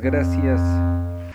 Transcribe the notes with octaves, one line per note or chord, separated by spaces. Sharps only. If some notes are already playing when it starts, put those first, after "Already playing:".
F2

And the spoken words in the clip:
gracias